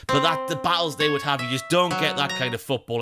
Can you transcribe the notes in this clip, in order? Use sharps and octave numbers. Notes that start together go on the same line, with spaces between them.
C4
C#5
E5
F#3
A#5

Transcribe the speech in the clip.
But that the battles they would have, you just don't get that kind of football